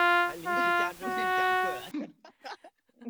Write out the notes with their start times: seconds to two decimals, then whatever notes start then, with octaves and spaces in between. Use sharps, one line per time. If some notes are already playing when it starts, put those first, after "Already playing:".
Already playing: F4
0.47 F4
1.04 F#4